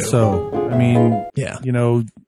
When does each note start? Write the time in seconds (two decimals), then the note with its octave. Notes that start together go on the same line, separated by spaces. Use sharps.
0.21 G2 G4 D5
0.32 G#4
0.52 D3 F4 G#4
0.71 D2 G2 E5
0.95 D#4 F4 G#4 B4
1.12 F5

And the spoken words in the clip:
so. I mean, Yeah, you know,